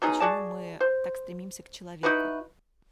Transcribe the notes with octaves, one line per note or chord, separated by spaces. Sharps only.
B2 F#3 D#4 G#4
F#4 G#4 D5 A5
C5
D#4 E4 F#4 B4